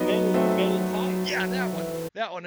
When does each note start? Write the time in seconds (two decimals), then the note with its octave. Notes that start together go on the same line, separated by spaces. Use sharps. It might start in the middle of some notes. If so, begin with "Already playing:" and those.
Already playing: F#3 B3 D#4
0.34 A3 C4
0.81 F#3
1.27 F#3
1.73 E3